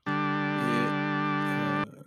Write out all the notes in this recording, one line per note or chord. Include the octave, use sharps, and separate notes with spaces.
D3 G3 D4